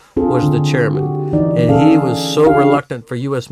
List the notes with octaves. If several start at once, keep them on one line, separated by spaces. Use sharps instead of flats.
C4 D4 F4 G#4 A4
D3
F#4 G4
E3 D#4 D5
C#4 G#4 A4 F5
D4 F4 G4 F5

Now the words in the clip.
was the chairman. And he was so reluctant for U.S.